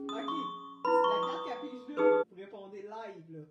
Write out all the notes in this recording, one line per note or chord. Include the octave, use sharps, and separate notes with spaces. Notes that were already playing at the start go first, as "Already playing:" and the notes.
Already playing: C#4 G#4
D#6
C#6
E4 B4 B5
C#6
D#6
D#4 G#4 B4 D#6